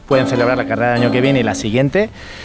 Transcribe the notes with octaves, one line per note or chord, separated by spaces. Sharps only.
A1 G2 F3 A3 A4 C5
B4
F4 A4
A1 G2 F3 A3 F5 A5
E5 G5